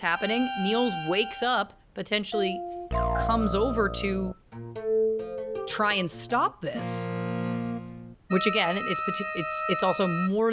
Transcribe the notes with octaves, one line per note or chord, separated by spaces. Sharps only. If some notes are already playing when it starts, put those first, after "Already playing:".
G5 F6
F4 F5
A#1 A#4 E5 F5 C6
D#6 E6
A#2
A3
F3
A3
G4
D#3
D5
A#2
C3
A#2 F3 A#3
D#5 E6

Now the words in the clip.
happening. Nils wakes up, potentially comes over to try and stop this. Which again, it's it's it's also more